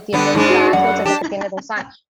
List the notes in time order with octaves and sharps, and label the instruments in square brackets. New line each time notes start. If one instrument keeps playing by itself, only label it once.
[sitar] D3 B3 D4
G#2 G#3 D4
[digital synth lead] F#4
[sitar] F#2 [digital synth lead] F#5
[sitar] D4 G4 [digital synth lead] A5